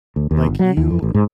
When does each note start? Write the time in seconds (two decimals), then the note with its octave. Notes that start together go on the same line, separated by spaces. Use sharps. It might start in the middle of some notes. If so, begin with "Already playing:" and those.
0.16 D2
0.31 D#2
0.47 G1
0.59 F#3
0.77 D#2
0.90 F2
1.02 A1
1.14 G#2